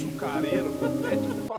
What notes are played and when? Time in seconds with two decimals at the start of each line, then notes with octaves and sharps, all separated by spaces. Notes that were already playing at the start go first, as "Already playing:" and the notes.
Already playing: E2 C3 D#3 C#4 D#4
0.21 G#3 C4
0.35 D#4
0.43 D4
0.51 E2 C#4
0.81 C3 C4 D4
1.11 G#2 C#4